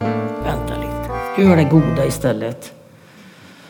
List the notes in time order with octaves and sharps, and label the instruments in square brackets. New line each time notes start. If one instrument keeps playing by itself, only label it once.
[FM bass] A2 [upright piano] A3 A#3 [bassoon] D4
[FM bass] A#1
[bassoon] B3 [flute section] G4 F5 C#6
[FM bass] F#2 [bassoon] A4 [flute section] D5 G5 [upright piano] C7 C#7
[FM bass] A1 [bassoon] E3 [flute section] C5 D#5 D6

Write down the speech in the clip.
Vänta lite. Gör det goda istället.